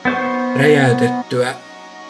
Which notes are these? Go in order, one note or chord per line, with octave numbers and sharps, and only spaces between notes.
B3 C5 C#6